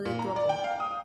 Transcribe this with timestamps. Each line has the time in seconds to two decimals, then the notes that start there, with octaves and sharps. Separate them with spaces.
0.05 A#2
0.19 A#5
0.36 D5
0.49 G5
0.64 F5
0.80 D#6